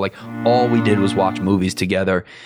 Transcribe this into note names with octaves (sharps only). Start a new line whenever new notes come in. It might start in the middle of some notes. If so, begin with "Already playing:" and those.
A#2 D4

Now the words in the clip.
Like all we did was watch movies together